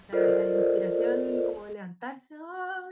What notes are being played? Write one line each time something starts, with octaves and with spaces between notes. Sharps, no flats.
F4 A4 A#4 C5 D5 D#5